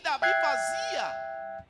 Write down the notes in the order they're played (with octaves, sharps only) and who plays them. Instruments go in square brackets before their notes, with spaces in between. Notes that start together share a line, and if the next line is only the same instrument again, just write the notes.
[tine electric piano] E5 G5 F#6 G#6 C7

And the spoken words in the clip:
Davi fazia,